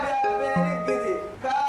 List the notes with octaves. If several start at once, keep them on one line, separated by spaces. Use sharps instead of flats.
G#4 D#5
F3
G#4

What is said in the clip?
بيا بيرك جدي كا